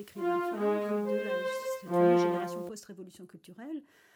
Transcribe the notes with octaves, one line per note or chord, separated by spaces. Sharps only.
F4
G#3
C5
F3